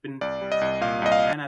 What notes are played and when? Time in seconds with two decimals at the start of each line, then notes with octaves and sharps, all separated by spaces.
0.21 C2 D5
0.42 G3
0.52 D#5
0.61 C2
0.81 A#2 F5
1.02 C2 D#5
1.12 F5